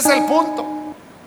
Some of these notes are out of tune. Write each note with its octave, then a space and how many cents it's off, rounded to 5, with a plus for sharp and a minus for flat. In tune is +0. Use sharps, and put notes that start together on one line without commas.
D#4 -30 G#5 +0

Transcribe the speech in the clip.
es el punto.